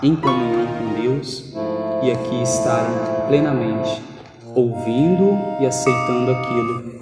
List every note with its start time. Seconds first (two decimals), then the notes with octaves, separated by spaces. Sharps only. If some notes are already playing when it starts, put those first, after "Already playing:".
0.23 D#3 D#4 F4 A#4 B5 C#6
1.54 G#2 F3 A3 E4
4.35 A#2
4.71 D#4 F5
5.87 D6 D#6 C#7